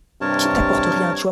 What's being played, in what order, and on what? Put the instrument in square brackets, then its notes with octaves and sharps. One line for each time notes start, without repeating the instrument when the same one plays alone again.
[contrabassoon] G2 [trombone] C3 [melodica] A#4 C#5 A5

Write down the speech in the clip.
qui t'apporte rien, tu vois.